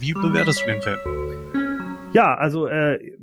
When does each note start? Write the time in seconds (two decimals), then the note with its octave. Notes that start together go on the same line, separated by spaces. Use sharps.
0.15 G3
0.38 B6
0.57 C#5
0.83 E6
1.06 D2
1.54 C#4
1.80 F#3